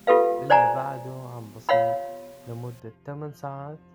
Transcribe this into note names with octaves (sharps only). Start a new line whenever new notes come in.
F4 G4 A4 B4 F5
C5 D5 F#5 G#5 A#5
C#5 F5 F#5 B5